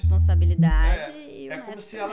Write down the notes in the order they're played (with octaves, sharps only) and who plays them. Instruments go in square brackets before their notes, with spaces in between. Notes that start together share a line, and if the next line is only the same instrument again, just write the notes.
[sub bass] E2
E3
F#1